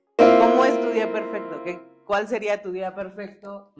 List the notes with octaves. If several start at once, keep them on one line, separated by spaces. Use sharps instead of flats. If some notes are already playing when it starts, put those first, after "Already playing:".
A#3 C4 E4 F4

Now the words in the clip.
¿cómo es tu día perfecto? ¿Qué, ¿Cuál sería tu día perfecto?